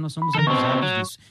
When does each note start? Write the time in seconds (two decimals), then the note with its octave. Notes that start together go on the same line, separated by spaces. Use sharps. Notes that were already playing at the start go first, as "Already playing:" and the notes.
0.22 B5
0.35 D3 E3 A4 A#4
0.47 B2 C4 C#6
0.83 F#3